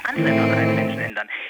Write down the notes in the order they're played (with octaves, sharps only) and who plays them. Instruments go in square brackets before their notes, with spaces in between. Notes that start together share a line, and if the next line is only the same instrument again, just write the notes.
[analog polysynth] A2 D#3 [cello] E3 C4